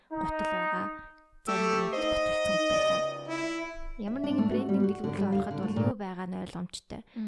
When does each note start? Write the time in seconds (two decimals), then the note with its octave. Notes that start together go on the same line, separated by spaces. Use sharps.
0.13 D#4
1.48 A3 G4 E6
1.93 D#4 C5 D#5
2.74 C#2 C#3 D5
3.28 E4
4.08 E5
4.24 D4
4.38 A3
4.52 F#4
4.69 G3
4.84 F#4
5.04 D3
5.17 G3
5.32 F5
5.51 D3
5.63 A3
5.76 A#2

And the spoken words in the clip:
Гутал байгаа. Зарим нэгэнд гуталцсан үг байлаа. Ямар нэгэн брендинг дэлгүүр рүү ороход бол юу байгаа нь ойлгомжтой.